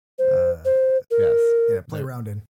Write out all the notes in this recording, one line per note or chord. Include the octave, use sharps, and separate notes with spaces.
C5
C5
A#4